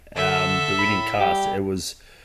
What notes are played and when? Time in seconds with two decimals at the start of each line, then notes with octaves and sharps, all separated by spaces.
0.16 D3 A4 E5
0.79 A2 B5
1.20 G3 G4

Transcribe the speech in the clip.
um, but we didn't cast. It was